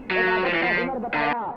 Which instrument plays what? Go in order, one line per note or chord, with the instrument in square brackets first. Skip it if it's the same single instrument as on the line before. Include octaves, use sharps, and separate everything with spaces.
[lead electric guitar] F#3
F3
E3
F3
D3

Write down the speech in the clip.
عبادت کا ہنر بتایا،